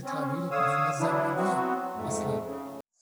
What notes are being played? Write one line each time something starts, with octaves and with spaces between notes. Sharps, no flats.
C4 C#4
D3 C#5 F5 D#6 E6
E3 F#3 D4 E4
F#3 B3 C4 F#4
F2 G#2 A3
C#3